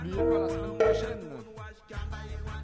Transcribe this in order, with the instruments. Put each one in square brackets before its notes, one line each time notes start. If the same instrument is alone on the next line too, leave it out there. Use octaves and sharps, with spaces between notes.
[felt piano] E4 A#4
[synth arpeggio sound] A4 D#5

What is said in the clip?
Oubliez pas, la semaine prochaine,